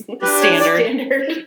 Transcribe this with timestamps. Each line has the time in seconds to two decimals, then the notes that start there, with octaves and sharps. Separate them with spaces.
0.22 G4 B4
0.27 D4
0.41 C#5
0.60 D5